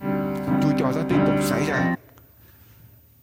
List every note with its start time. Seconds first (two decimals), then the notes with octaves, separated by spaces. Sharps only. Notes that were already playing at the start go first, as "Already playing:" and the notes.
Already playing: D2 C3 G3
0.47 D2 C3 G3
1.11 D2 C3 G3
1.69 A6
1.74 F3 C4 A#6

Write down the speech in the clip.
Chúa cho nó tiếp tục xảy ra